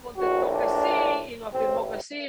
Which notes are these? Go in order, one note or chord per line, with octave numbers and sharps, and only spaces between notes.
A#1 A2 F#4
D4
A1 A2 C4